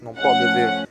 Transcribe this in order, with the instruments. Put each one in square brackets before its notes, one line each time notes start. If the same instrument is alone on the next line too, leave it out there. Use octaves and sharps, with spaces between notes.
[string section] F3 A3 C#4 F#5